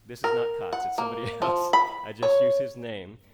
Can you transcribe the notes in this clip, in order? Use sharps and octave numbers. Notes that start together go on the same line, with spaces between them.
A#4
F#5
A#3
F3
B5
C#5